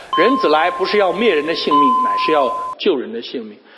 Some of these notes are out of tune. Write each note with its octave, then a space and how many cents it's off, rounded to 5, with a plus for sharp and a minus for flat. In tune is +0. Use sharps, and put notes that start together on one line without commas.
C6 +10
C6 -40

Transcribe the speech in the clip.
人子来不是要灭人的性命，乃是要救人的性命。